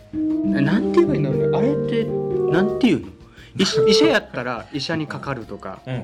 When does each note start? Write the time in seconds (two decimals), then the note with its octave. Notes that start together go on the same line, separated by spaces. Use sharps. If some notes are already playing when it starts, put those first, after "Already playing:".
0.13 D#4
0.30 E4
0.44 G3
0.79 G4
1.07 D3
1.31 A#4
1.54 C5
1.76 A#3
2.08 G4
2.31 F#4
2.49 D#5
3.72 A4